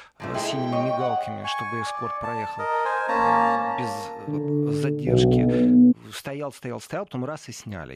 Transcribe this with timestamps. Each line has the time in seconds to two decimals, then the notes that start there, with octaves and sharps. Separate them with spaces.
0.20 C3 F3 A3
0.34 G#3 E4 A4 G5
0.72 C#5 D#5
0.99 F#5
1.44 G#5 C#6
1.86 D5
2.23 A5
2.59 A#4 D#5
2.85 C5 G#5
3.08 A#3 C#4 A5 A#5
4.28 D3
5.07 B1
5.46 B3